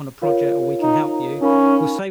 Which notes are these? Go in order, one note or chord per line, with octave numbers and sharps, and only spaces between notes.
F4 A#4 C#5 F5
D#4
C#4 D#4 A#4 F5 B5